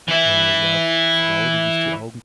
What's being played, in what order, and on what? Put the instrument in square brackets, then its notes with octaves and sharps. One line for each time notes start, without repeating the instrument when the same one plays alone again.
[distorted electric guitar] E3 E4